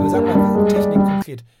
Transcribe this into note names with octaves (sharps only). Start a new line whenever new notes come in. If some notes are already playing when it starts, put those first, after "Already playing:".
Already playing: G2
A#3
G3
G#3
D5
G3